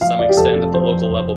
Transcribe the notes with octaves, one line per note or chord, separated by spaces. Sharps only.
F3 F5
F2 D5
G4
F1 A4
C4
F3 C5
F2
F1